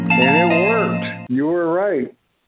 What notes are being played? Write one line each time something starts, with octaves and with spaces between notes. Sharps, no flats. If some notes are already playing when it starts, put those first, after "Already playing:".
Already playing: A2 F3 A#3 C#4
F5 A5
A#5
F5 A5
C5 D#5